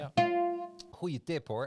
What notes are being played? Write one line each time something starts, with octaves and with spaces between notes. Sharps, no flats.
F4